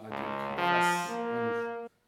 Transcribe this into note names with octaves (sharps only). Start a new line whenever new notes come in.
C#2
F3
A#3